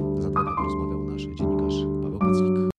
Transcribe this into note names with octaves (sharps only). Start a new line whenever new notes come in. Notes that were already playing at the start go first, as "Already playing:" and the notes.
Already playing: D2 D3 G3
D#6
D6
D2 D3 G3 C6
D2 D3 G3
G2 F#3 D6